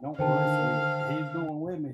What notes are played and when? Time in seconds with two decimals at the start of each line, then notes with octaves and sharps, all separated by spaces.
0.19 D3 D#3 A#4 C5 F5 G5 A5